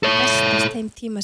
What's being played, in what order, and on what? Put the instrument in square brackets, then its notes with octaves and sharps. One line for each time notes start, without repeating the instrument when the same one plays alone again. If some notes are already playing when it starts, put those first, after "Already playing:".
[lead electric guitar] A4 C#5